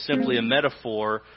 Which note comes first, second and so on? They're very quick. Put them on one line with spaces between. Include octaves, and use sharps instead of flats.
C4 G#3 A#3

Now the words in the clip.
simply a metaphor